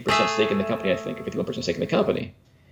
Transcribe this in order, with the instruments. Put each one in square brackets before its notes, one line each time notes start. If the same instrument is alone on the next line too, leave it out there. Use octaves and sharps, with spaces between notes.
[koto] A3 G#4 E5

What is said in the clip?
percent stake in the company. I think a 51 percent stake in the company,